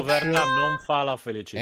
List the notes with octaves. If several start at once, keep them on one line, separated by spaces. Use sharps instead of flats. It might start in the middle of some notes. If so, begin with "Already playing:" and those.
G#5
C5